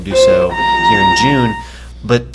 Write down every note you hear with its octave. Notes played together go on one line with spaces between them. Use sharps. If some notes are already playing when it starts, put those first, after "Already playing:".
C5
A#5